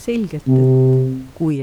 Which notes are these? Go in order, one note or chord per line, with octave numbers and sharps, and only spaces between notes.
C3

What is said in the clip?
selgelt, et kui